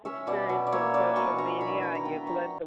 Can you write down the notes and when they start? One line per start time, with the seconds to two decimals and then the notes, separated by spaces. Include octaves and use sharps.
0.05 C#4 C#5 E5
0.27 B2 D5 F#5
0.49 B2
0.67 D5
0.72 A#3 C#5 E5
0.94 C#4 B4 D5
1.16 B2 A#5 C#6
1.38 D4 A#5 C#6
1.61 E3 B5 D6
1.83 E3 A#5 C#6
1.95 A#5
2.05 B3 G5 B5
2.27 D4 A#5 C#6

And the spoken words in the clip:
experience in social media. You've led the